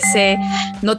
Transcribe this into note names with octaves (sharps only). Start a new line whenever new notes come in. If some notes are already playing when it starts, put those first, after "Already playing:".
G3